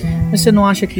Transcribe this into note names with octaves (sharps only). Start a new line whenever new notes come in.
E3